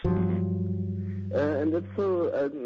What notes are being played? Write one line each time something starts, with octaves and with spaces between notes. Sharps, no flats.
G2 F3 F#3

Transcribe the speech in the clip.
hmm Uh, and if so, uh,